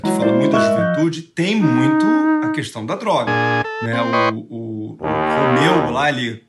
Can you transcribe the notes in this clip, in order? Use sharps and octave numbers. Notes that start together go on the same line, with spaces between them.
E3 F#3 G#3 A#5
C#4 E4 F#4 C5 D5
A#4 D#5 E5 C#6 E6 F#6
F3 D#5 G6
D#4
A#2 D4 G#4 G#5
A4
C4
B4 C#5 D#5 G5 C6
D#2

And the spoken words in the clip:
que fala muito da juventude, tem muito a questão da droga. Né? O, o, o Romeu lá ele